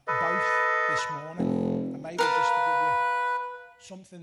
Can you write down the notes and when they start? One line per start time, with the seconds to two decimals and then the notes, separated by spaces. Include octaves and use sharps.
0.07 A4 B4 D#5
1.38 F1
2.18 A#4 B4 F5 A5